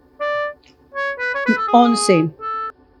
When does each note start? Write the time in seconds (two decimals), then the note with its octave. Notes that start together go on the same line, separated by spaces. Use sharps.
0.21 D5
0.94 C#5
1.19 B4
1.35 C#5
1.46 B4
1.57 A4
1.68 G#4
2.41 A4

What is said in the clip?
11.